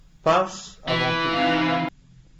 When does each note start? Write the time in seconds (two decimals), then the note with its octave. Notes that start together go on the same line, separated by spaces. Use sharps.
0.88 E3
1.30 C3 D#4 F5